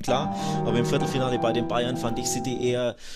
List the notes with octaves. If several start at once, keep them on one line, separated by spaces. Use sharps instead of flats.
G2 G5
G2
D#3
F#3
D#3
F#3
B3 G5
B3
E3
E3
E3
A2
B3 G5
B2
B2
B2
B2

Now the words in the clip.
klar. Aber im Viertelfinale bei den Bayern fand ich City eher